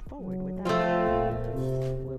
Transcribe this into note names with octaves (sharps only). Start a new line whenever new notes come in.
F#3
F3 A3 C4 F4
A#2
C3